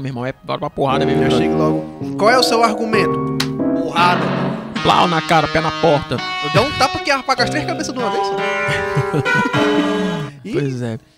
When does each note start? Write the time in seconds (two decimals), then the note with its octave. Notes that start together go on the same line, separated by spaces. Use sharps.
0.87 D#2
2.01 C#3
2.27 D#4 E4 B4 C#5 F5 F#5
2.93 D2 C3 G4 A#4 C#6
3.59 C4 C#4 D#4 E4 B4
3.98 A2 C#3 F#3
4.77 D#3
6.19 F#4
7.38 C2
7.99 G3
8.38 G3 G#3
9.25 A#4 B4
9.53 F#2 G#3 D4